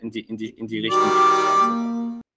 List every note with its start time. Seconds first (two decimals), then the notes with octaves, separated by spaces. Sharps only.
0.89 D#3 G3 F#4 D5
1.60 A#3